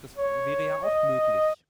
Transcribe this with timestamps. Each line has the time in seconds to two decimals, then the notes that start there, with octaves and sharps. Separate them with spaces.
0.18 C#5
0.83 D#5